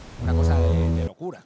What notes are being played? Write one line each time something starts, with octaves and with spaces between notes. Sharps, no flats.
E2